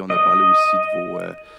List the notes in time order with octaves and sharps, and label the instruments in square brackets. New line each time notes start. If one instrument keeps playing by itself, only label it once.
[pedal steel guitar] D#5